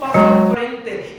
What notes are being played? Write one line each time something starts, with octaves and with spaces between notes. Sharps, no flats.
F#3 G#3